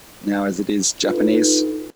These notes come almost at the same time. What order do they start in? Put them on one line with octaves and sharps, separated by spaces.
D4 F4 B4 A4 D#4